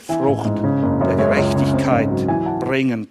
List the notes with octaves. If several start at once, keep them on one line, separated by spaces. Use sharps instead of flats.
E3 E5 G#5
A1
G#2
C#3
F#1
F#2
G#3 C#5 E5
C#2
C#3
C4
G#2
F#3
E3 E5 G#5
F#5 A5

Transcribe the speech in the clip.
Frucht der Gerechtigkeit bringen